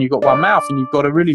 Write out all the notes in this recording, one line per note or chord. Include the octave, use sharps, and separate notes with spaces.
D5